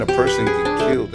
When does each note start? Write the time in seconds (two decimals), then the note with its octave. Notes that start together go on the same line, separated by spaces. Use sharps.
0.08 G4
0.27 B4
0.47 G#4
0.65 D4
0.79 A3